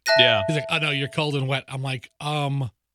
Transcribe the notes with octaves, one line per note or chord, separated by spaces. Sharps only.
E5 A5 F#6 A#6 D#7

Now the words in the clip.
yeah. He's like, "Oh no, you're cold and wet." I'm like, "Um,